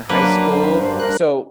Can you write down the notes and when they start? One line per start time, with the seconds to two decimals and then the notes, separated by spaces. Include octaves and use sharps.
0.09 F#2 A#3 D4 B4 C5 B5
0.81 G2 C5
1.00 A#4 F#6